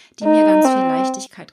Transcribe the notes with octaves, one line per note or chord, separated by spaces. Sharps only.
D#4
C4